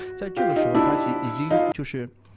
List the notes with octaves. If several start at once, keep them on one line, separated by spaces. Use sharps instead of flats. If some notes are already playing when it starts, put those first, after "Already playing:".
Already playing: F#4
F4 G4
D#4 F4
D4 E4
D#4 F4